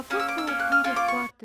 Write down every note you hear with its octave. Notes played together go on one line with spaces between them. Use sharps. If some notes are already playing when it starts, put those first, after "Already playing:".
A#3 C#4 D#6
E6
D6
E6
A#3 C#4
F#6
F6
A#3 C#4 F4
D6
C#6